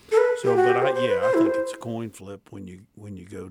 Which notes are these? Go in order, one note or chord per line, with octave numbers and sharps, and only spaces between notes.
A4
B4
G4
F#4
G4
C5
C5
B4
C5
E4
C5